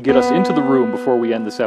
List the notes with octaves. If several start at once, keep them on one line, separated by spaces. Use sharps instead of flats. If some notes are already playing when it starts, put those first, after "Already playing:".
B3